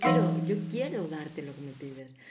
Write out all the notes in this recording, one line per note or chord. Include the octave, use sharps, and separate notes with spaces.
E3 F#3 D#4 F5 F#5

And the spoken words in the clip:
quiero, yo quiero darte lo que me pides,